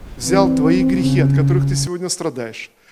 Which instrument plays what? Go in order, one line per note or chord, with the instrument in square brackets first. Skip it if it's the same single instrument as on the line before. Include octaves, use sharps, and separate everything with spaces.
[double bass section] E3 [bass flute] C4
[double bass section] C#3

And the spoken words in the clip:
взял твои грехи, от которых ты сегодня страдаешь,